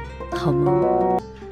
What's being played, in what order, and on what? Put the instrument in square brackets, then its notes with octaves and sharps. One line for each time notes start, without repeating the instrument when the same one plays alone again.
[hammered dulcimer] C5
F4
F#3
B2
F#3